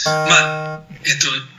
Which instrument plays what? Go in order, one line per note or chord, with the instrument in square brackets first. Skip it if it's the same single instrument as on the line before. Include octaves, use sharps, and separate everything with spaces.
[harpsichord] D#3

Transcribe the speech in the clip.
まあ、えっと、